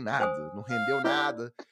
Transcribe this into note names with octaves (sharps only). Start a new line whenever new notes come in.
C5 G#5 D#6
F5
E4 G4 C#5 D5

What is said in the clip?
nada, não rendeu nada,